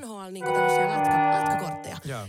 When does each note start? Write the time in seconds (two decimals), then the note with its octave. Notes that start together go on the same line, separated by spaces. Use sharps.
0.42 D#3 F#4 B4 F#5
0.94 D4